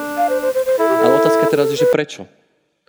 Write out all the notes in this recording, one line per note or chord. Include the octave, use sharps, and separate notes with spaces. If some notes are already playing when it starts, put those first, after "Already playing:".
Already playing: D4
F5
C5
C5
C5
C5
E4 A4
G4
A4
B4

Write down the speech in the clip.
Ale otázka teraz je, že prečo?